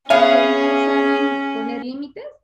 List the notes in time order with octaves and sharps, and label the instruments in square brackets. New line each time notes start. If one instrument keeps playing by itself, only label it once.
[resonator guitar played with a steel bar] B3 C#5 F5 [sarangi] C#4 [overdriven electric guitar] G#4 G#5 [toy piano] E5